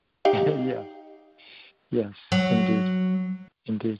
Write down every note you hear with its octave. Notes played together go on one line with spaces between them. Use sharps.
D#4 G4 F5
F#3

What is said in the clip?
yes. Yes, indeed. Indeed.